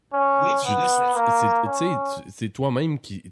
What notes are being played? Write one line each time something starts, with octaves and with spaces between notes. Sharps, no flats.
C#4
B3
A#3
C#4